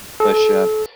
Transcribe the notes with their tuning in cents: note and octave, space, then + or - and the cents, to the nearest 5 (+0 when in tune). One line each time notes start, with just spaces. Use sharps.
A4 -30